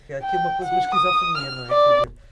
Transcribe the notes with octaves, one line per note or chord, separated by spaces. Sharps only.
G5
F#5
D#6
F6
D5